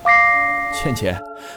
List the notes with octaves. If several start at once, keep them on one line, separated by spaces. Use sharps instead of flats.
F5 D6 A#6 C7